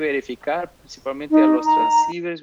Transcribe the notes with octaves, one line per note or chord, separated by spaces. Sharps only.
D#4
A#5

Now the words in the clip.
verificar, principalmente a los transceivers,